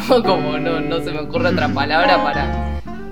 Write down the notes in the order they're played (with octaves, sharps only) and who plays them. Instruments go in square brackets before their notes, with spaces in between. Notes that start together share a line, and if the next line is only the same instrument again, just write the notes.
[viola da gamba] D3 G3 [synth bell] C4 D4 F#4 [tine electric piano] A4 [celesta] F#5
[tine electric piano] G2 [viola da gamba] C3 [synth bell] B3 D4 [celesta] D7
[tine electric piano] C#4 C5 C6 [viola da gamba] D#4 [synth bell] D#5 [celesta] G#5 F#6
[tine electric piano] D2 A6 [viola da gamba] F3 F4 [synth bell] D6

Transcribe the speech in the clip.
no como no, no se me ocurre otra palabra para